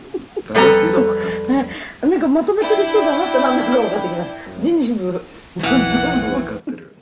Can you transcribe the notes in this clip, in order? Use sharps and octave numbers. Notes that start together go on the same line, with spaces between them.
F2 G3 A4 B4 A#5
D4 E4 G5
B1 F2 E3 F#5 G5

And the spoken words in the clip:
だなっていうのは分かってはいなんかまとめてる人だなってなんとなく分かってきます、人事部。部そう分かってる。